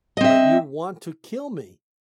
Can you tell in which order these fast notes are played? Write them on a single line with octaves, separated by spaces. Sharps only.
D#5 C4 E5